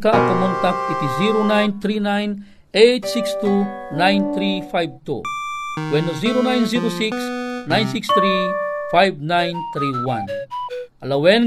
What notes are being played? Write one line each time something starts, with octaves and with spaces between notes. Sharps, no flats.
B2 G4 A#4 C5 G#5
G4 D5
B3 C#5
D4
D6
D#3
A3
F3
B3
C3
D5 C#6
C#5
A#5
D#6
E6
G5
C#5
B5
B4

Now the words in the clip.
ka montak iti 0939-862-9352. When 0906-963-5931. Alawen